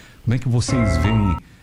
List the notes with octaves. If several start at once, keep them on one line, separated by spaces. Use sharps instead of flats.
A#1 A#2 A#3 C#4 C5 E5
A#5 E6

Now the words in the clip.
como é que vocês veem